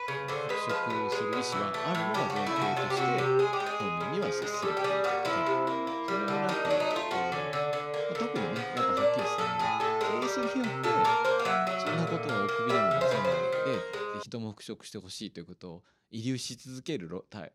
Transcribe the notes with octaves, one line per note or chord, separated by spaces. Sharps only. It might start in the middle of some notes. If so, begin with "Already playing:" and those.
Already playing: B4
C#3
D3 C5
G#3 B4
F3 B4
B2
G#3
B2
E3
A3
A2
C#3 G4
F#4
A3
E4
C#3
F#4
C3 F4
G4
C3 F#4
C3 G4
G#3 G#4
G4
G#3
G#4
G#3
C#3
F3
G#3
G#4
G3 A4
G4
G3 G#4
A#2 F#4
F3 E4
C3
A#3
A#3
G3
D3
D#3 D#4
D4
F#3
D#4
A3
F4
F3 F#4
D3 C#4
D3
D3
A#3
D3
C#3 C4
F3 B3
A#3 C4
A#2 D4
A#2 G#4
A#2 A4
A2 G#4
A2 A4
G#3 A#4
G3
D#3
C3
A#2 A4
A#3 A#4
A#3 C5
F5
F#3 E5
F#3
A#2
D3
A#3
A#3
G3 E5
C#3
C5
C#3 B4
C5
F#3
D#3
A#3
G#3